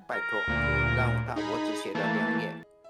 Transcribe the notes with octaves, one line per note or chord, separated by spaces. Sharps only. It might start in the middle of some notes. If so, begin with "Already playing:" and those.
A#4
D2 A#2
D#4 G#4 B5
E3 A3 A#3 A5